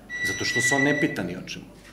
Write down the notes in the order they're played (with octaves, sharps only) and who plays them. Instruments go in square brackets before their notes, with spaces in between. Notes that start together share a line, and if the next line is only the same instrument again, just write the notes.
[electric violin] B6